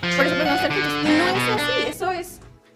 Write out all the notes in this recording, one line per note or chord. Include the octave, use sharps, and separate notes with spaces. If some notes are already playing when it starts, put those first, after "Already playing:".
F3
G#2 F#5
D3
G#2 C4
B2
D4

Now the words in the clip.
por eso podemos estar juntos. Y no es así, eso es